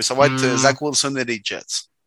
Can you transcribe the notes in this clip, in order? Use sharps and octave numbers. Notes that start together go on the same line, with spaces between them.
C3